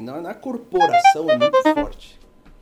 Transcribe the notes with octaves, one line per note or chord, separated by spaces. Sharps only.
G#5
F5
G5
D#5
D5
C5
D#4
D4